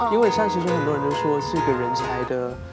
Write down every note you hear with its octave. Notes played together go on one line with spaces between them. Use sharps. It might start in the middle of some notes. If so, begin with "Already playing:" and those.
Already playing: A#4
D#3 G#3 B3
A#2 F3 G#3 B4
A#2 F3 G#3
A#2 F3 G#3 A#4
A#2 F3 G#3 G#4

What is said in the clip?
因为三十岁，很多人就说是一个人才的